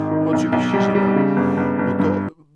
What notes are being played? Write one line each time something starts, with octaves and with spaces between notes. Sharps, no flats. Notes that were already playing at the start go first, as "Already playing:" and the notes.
Already playing: G#1 G#2 D#3
D#3
B1
B1
G3
G3
C#3
G1
G1
G1
G2